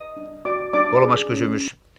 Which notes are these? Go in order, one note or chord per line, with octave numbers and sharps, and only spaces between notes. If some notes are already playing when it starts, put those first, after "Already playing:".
Already playing: B4 D#5 D#6
D4
F#4 D5 D6
D4 D5 D6
G#4
C#4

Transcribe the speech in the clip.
Kolmas kysymys.